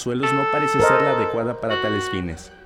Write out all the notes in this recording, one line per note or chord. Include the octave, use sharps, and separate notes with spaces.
A4
A#4 C5 D#5
F#4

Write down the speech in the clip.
suelos no parece ser la adecuada para tales fines,